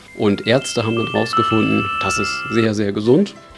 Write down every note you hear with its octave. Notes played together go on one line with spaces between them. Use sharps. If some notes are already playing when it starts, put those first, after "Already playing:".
C7
F6
E7
G7
E7
D6
A6
E6
E7
E7
E7
F6
C7
E7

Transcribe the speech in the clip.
Und Ärzte haben dann herausgefunden, das ist sehr, sehr gesund.